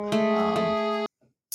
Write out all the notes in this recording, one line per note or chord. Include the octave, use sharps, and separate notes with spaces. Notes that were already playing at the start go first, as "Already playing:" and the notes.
Already playing: G#3
A3 G#4
A3